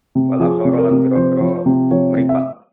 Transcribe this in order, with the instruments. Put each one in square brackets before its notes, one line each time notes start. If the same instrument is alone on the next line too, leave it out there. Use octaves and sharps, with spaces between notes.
[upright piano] C3
F3 G#4
C3
A#4
C3
F3 C5
F3
C3
F3 C#5
C3
E5